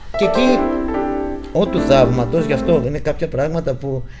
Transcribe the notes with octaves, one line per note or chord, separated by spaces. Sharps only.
E5
A4 D5
G4 C5
D4 G4
C4 E4
A4
D4 G4
C4 E4
A3 D4
G3
A3
C4
A3